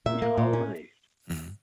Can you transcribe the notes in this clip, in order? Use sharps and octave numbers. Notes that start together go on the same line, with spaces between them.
A#2 E5
A#3
A#2
C#4